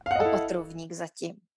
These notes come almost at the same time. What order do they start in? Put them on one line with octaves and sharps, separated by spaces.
F5 F#5 D#5 A4 E4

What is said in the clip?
opatrovník zatím,